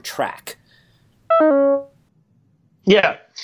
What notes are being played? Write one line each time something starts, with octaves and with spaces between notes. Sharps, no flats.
E5
D#4
C#4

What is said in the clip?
track. Yeah,